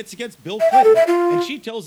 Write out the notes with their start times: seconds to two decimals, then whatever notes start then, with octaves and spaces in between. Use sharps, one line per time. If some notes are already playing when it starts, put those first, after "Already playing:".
0.61 E5
0.72 G5
0.84 A4
0.96 E5
1.07 F4